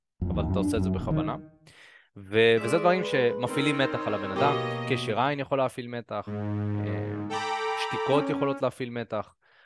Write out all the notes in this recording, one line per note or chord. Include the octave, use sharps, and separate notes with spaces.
F2
D#2
F#2
D4
F#2
E1
D#3
G#3 A4 D5 E5
B4
D#3 C4 A#4
A#4 C#5
B2 A#3 G4 D#5
G#2
A4 G5 A#5 B5 D6
C#4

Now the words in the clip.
אבל אתה עושה את זה בכוונה. ו- וזה דברים שמפעילים מתח על הבן אדם, קשר עין יכול להפעיל מתח, אמ, שתיקות יכולות להפעיל מתח,